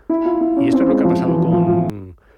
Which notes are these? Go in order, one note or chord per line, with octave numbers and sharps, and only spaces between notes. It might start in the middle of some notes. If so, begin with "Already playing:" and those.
E4
F4
E4
C#4
C4
G#3
F3
E3
E3
F3
F3